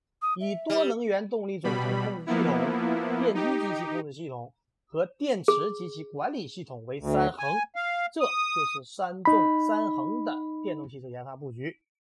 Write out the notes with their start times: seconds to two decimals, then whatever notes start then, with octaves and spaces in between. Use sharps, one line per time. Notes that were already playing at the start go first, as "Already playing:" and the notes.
0.22 D#6
0.41 E5
0.70 G3
1.64 B2 G3 B5
2.27 F3 A#3 B3 E4
3.34 D#4 G4
5.48 G#4
7.00 D2
7.39 G#5
7.75 F5
8.21 D#6
9.25 D#4 B5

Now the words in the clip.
以多能源动力总成控制系统、电机及其控制系统和电池及其管理系统为三横。这就是三纵三横的电动汽车研发布局。